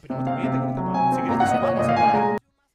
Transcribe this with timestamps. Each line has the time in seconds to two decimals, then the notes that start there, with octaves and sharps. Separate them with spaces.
0.10 C3
0.27 C4 F5
0.43 C3
0.60 C3
0.77 F#3
0.94 C3 G#5
1.12 C4
1.29 A#2 A#5
1.40 F#5
1.46 A#2
1.51 D#5
1.63 A#2 C#5
1.79 A#2 D#5
1.89 F5
1.96 A#2 G#5
2.14 G#3 A#5